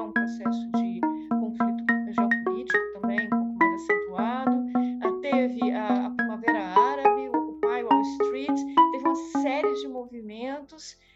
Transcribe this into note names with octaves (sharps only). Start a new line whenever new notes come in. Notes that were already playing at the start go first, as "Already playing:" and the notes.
Already playing: E4
A#3 G#6
A#3
A#3
D#4
A#3
A#3
A#3 A#6
A#3
A#6
F#4
G#6
G#4 A#6
A#3
A#6
A#3
E4 B6
G#4 B6
A#3
B3
B3
F#4
B3
B3
B3
A#3 G#6
D#4 A#6
G#4 B5
G#4 G#5
D#4
G#4
C#4 A#5
G#4
C#4
E4 B5
E4
C#4
G#4